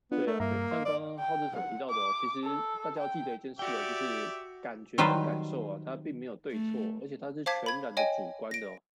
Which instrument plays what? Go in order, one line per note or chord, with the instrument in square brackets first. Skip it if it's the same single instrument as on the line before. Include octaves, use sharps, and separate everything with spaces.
[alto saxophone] B3 [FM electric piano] D4 F4
[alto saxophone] A3 [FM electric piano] A#4
[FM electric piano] G2 E5 A#5 [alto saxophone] A#3
[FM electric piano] D#5 F5 C6
[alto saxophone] D5
[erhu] G5
F#5
D6
A4
G5
[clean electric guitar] F#4 G5 [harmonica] G4 D5 E5
[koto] D#3 F#3 G3 F4 B4 C5
[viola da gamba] A3
[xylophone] C5 F5 A5 D6 G#6 B6
B5 G#6
C#5 D#5 G5 G#5
A#6 D7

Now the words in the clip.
对啊，像刚刚浩子所提到的哦，其实大家要记得一件事哦，就是感觉跟感受啊，它并没有对错，而且它是全然的主观的哦。